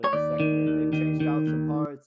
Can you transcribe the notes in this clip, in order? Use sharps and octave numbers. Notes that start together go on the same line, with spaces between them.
C#5
D#2 D5
D#3
D#2
D#3
D#3
D#2